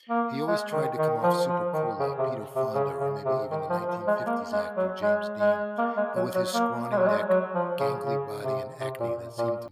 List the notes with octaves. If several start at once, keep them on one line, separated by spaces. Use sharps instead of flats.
A#3
G#3
D#3
D#3
F3
F3
D#3
C#3
C3
C3
C#3
C#3
C3
D#3
F3
F3
G#3
A#3
G#3
F#3
G#3
G#3
A#3
G#3
F#3
F#3
A#3
G#3
F#3
G#3
F#3
F3
C#3
C#3
C3
C3
A#2
A#2